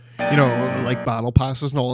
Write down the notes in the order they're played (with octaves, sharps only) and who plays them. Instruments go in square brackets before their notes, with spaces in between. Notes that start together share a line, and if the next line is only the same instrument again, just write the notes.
[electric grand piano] B1 A#3 D5 G5 A6 D#7